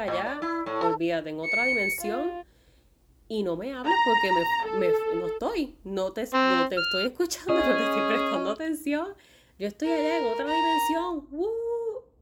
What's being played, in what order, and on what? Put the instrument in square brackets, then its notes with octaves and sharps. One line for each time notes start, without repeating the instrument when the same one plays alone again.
[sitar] A2
D5
E4
A2
A4
[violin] C#7
F4
[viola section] A#5
A4
[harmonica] C4
F6
[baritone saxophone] C#4 [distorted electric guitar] G#4 [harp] D#5
[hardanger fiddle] A#4
A#5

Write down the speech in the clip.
allá, olvídate, en otra dimensión. Y no me hables porque me, no estoy, no te, no te estoy escuchando, no te estoy prestando atención. Yo estoy allá en otra dimensión, uh,